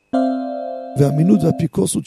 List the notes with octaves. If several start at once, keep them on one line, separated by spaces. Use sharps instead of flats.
C4 C5 D5 E5 F5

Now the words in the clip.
והאמינות והאפיקורסות